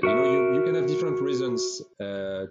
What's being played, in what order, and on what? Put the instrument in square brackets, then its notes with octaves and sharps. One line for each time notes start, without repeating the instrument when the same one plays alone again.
[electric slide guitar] F#4 A#4 E5